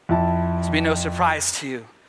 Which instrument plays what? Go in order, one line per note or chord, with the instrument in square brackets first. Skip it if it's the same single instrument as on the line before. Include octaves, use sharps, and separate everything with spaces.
[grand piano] F2 E4 A5